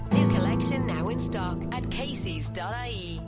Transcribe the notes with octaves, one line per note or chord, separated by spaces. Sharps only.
E2 A2 F3 G3 A#4 C#5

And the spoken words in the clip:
New collection now in stock at Casey's.ie.